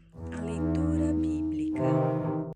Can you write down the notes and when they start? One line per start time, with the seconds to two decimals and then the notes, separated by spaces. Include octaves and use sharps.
0.18 E2
0.58 D#4
1.77 C3 D#3 E3